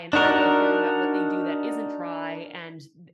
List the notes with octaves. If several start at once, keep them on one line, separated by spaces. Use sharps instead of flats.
D4 D#4 F#4 A#4